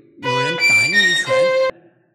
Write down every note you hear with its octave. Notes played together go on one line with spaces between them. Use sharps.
B4
D7
A#6
C5